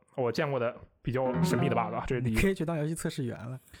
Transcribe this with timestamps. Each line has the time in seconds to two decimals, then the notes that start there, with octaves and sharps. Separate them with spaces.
1.25 B2
1.34 E2
1.42 F#3
1.50 B2
1.59 F3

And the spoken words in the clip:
我见过的比较神秘的 bug 啊，这是第一。可以去当游戏测试员了。